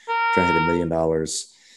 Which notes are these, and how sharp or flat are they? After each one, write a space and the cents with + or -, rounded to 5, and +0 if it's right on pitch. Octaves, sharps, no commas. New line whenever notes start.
A#4 -20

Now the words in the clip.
trying to hit a million dollars